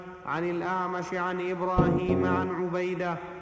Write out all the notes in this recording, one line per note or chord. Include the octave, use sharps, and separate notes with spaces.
F#1 D3 F3 B3
F#2 C3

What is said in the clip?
عن الأعمش عن إبراهيم عن عبيدة